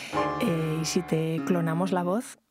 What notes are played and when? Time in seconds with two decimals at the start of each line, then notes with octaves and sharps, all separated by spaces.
0.13 D2 D#3 G#4 D5 C6
1.38 C#3